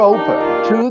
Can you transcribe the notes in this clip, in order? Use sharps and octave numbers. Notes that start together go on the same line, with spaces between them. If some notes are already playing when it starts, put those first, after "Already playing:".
Already playing: A#3 G4
D4 D#4
A#3 F4